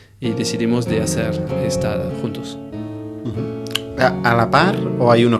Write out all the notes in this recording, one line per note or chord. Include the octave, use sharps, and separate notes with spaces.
A#2 F3 A#3 C#4
F2 D#3 F#3 C4
F2 C#3 F#3 C4
C#3 A3 C#4
A2 A3 D#4
A#2 A3 C#4
D#2 C#3 F#3
C3 D#3 F#3 A3 D#4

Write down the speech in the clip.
y decidimos de hacer esta juntos. ¿A, a la par o hay uno